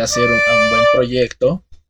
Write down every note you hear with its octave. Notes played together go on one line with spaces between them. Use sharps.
D5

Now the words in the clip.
hacer un, buen proyecto,